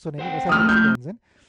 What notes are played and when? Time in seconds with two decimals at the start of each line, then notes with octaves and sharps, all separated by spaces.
0.19 C5 F#5 G5
0.49 F3 A3 C#4 D#6 F6
0.69 G6